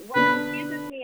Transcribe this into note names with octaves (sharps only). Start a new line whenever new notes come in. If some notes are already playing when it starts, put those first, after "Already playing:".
D3 B3 D4 B4